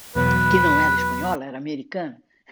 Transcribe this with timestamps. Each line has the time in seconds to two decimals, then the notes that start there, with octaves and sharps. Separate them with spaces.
0.15 E2 B2 F#3 B3 B4